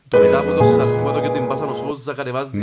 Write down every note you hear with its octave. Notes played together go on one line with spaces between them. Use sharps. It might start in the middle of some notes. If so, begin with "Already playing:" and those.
G#3 B4
A#2 G#4